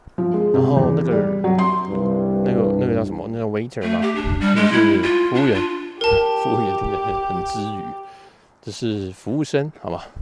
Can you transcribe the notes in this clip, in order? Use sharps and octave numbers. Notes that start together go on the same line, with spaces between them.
F3
G#3
C3
E2
G3
F#3
C6
C2 G2
A3
G4
D4
G3
G#3
E4
F4
D4
F4
G4 A#4 A5